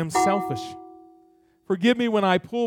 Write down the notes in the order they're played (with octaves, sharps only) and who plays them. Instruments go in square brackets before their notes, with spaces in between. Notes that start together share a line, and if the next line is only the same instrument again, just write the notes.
[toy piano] E4 F#4 F#5 A#5 B5 D6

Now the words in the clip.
am selfish. Forgive me when I pull